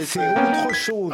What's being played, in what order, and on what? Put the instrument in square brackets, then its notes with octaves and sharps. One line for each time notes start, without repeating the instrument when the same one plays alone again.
[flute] G5
[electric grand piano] A#3 B3 C#4
D#4
G#6 B6